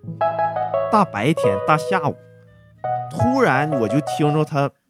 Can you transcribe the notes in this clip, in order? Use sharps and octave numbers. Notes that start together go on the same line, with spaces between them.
A2 E3
E5 G#5
E5 G#5
D#5 F#5
C#5 E5
C#5
B4 D#5
B2 D#5 F#5
E5 G#5
D#5 F#5
C#5 E5
C#5 E5
D#5 F#5
D#5 F#5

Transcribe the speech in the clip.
大白天大下午，突然我就听着他